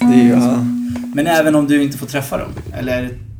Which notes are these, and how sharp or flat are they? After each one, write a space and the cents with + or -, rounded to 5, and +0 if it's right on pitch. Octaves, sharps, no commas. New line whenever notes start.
B3 -30